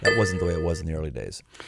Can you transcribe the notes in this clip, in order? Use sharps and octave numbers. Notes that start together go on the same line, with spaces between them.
A#4 A6